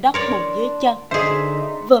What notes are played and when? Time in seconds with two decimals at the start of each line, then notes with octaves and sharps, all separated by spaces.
0.14 D4 A#4 C#5 D5 C6
1.11 D3 D#4 G#4 C5 D#5 E5 C6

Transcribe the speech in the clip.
đất bùn dưới chân. Vừa